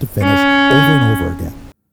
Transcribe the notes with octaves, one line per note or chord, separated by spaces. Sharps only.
C#4